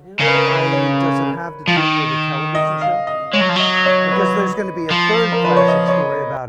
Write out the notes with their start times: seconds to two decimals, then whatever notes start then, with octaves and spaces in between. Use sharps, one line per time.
0.20 C#3 A#4
0.27 B4
0.34 A#4
0.46 B4
0.73 C#5
1.68 F3
1.77 D#3
2.55 D#5
2.81 F5
3.07 D#5
3.33 G#3 C#5
3.41 F#3
3.49 F3
3.56 F#3 D#5
3.86 C#5
4.11 B4
4.90 F3
5.32 A#4
5.44 B4
5.57 C#5
5.68 D#5
5.88 C#5